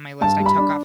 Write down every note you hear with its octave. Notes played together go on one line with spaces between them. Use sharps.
G2 A5
G3
B5
D4